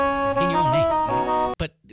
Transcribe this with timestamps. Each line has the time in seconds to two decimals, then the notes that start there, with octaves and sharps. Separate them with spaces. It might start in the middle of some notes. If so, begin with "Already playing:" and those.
Already playing: C#4 C#5
0.36 C#4 C#5
0.54 D#4 D#5
0.65 D#5
0.72 E4 E5
0.90 D#4 D#5
1.08 B3 C#4 D#4 F#4 C#5
1.26 D#4 D#5